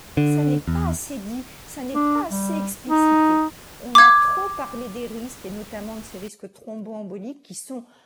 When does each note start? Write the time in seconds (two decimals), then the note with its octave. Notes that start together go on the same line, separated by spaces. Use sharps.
0.17 D3
0.68 E2
1.95 D4
2.31 G3
2.89 D#4
3.95 D6 G#6